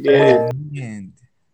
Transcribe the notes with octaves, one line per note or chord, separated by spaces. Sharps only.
D5
D#4 A#4 D#5